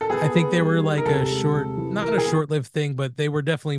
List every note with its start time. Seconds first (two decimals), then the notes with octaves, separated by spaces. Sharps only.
0.01 A4
0.10 B3 G#4
0.34 B3
0.57 G3
0.82 D#4
0.98 A#4
1.06 C3 A4
1.30 G#3
1.53 C3
1.77 E3
2.02 E4 A#4
2.18 G#4
2.25 B3